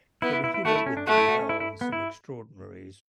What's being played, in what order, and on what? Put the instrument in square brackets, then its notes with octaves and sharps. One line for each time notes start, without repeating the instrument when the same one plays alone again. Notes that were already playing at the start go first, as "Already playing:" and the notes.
[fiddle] B3 [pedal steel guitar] E4
[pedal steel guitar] E4
E4
E4
[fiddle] A3 [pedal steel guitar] F#4
[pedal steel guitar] E4
C#4
D4
[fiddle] A3 [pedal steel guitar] F#4
[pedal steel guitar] E4
F#4
C#4
E4
E4
B3
E4